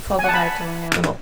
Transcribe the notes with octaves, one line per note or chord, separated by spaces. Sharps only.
F#5 G#5 A5 B5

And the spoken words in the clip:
Vorbereitung, ja. Genau,